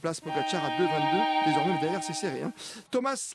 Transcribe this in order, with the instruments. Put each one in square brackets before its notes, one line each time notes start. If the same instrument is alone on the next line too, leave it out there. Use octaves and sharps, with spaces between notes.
[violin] D#4 G5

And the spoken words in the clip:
place, Pogacar à 2,22, désormais, mais derrière c'est serré. hein. Thomas,